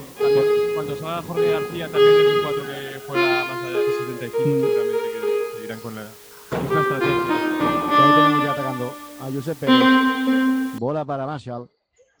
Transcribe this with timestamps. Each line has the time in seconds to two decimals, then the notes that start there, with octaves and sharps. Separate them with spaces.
0.18 G#4
1.37 G#4
1.95 G#4
3.15 F4
3.74 G#4
4.33 A#4
4.63 G#4
4.93 A#4
5.22 G#4
6.70 G4
7.01 F4
7.30 D#4
7.60 D4
7.90 D4
9.67 C4
10.27 C4